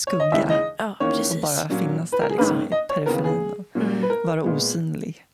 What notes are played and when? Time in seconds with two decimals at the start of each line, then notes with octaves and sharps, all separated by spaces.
0.07 C#5
0.20 D#5
0.32 D#2 C#3 E3 G#3 E5
0.50 D#5
1.00 E2 D#3 A#3 C#4 C#5
1.69 A#2 F#3 A#3 C#4
2.12 B4
2.21 A#4
2.30 G#4
2.38 G#2 D#3 A#3 C#4 B4
2.72 D#5
2.90 C#5
3.06 D#2 C#3 E3 B3 A#4
3.24 G#4
3.75 A#2 F#3 A#3 C#4
4.03 B4
4.10 A#4
4.44 A#2 G#3 B3